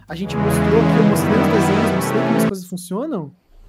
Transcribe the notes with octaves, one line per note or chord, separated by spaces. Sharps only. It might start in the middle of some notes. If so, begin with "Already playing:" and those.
E2 C#3 E3 G#3
F#2 D#3 G3 B3 E4
C3 E3 A3 C#4